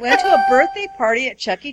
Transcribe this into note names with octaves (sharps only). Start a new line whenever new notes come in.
G5
F#5
G5